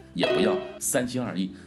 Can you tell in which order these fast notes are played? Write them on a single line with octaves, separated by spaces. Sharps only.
E5 D#5 F#4